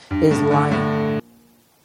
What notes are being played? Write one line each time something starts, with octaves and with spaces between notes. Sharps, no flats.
G2
A2
D3
A2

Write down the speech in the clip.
is lying.